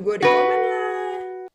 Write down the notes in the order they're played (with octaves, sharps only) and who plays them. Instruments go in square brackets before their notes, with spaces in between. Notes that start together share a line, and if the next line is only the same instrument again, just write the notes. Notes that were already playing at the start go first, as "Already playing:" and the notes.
[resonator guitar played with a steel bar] F#4 B4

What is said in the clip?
gue di komen lah.